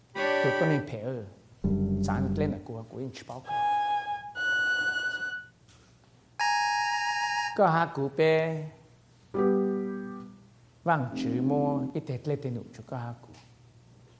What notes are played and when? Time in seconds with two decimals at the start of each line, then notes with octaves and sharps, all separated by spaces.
0.15 D4 G4 C#5 D5 B5
1.64 F#1 F#2 D3 G3
3.47 G#5
4.37 F#6
6.40 G#5 A#5
9.34 G3 B3 G4
11.11 F1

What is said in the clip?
Tôi tôi nên phải ở sáng lên là cô cô in chỉ báo cáo. ก็หากูเปว่างชื่อโมอิเตเลเตนุจุก็หากู